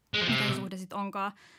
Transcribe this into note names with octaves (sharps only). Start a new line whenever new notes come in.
G#3
F3
C3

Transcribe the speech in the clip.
mikä se suhde sitten onkaan.